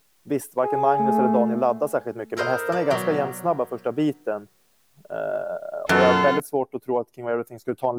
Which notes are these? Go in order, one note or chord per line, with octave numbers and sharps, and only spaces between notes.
G#4
A3
E4 A#4 C5 D#5
D5
B2 F#3
F#2 F4 A4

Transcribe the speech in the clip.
visst, varken Magnus eller Daniel laddar särskilt mycket, men hästarna är ganska jämnsnabba första biten. Uh, och jag har väldigt svårt att tro att King of Everything skulle ta en